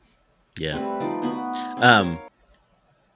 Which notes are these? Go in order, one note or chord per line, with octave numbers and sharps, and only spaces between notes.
G3 A3 C4 B4
F3 D#4 B4 D5
B3 F#4 B4
C4
A#4 C#5 F5